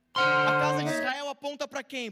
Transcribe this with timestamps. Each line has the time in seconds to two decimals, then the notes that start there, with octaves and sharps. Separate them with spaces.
0.16 D3 C5 F#5 C6 F6
0.85 D#4 C#5 E5